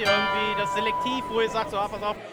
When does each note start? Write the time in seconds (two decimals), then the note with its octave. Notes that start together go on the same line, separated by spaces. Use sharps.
0.05 D5 F5 G5 B5